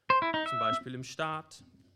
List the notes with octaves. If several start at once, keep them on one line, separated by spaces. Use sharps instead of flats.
C5
E4
D#4
E5